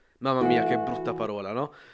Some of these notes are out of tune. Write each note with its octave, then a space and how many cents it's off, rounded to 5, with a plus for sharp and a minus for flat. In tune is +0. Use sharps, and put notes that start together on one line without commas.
E3 +0 A3 +5 F#4 -25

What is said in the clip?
Mamma mia, che brutta parola, no?